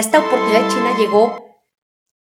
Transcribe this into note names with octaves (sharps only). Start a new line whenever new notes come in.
G3 E4 A4 D#5 C6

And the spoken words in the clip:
esta oportunidad de China llegó,